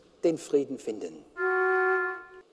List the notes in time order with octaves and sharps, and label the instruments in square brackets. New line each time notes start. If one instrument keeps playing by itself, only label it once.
[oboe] F4 [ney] F#4